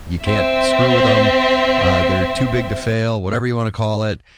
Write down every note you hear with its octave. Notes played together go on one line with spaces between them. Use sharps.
C4 E5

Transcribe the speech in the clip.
You can't screw with them. Uh, they're too big to fail, whatever you want to call it.